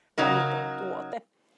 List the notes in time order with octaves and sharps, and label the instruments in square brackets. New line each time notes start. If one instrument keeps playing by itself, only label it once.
[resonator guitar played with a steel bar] C#3 F#3 D#4 A#4